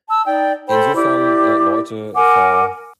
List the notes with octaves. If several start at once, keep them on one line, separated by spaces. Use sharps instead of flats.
A5 E6
D#4 D5 G5
A4 C5 G5 B5
E4 G4 D5 D6
A#4 F#5 G#5 D6